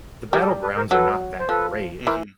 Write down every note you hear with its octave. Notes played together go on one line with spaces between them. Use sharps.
G3 G#4 A#4
A4
G#4 A#4
A4 B4
A#4 C5
F#3 A4 B4
C5
F3 A4 B4
E3 A#4 C5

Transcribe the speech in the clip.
the battlegrounds are not that great Mhm.